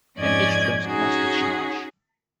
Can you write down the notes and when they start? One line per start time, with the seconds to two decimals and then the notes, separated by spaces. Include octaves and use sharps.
0.17 F2 G#2 C#4 D5 D#5 G#6
0.84 C#4 D#4 F#4 G#4